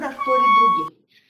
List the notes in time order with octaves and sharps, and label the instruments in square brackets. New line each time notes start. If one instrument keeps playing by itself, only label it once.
[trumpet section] C#6